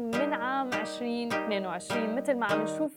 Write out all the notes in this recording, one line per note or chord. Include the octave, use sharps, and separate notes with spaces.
G3 A#3 D#4 G4
G3 A#3 D#4 G4
G3 A#3 D#4 G4
G3 A#3 D#4 G4
D#3 G3 A#3 D#4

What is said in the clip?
من عام 2022 مثل ما عم نشوف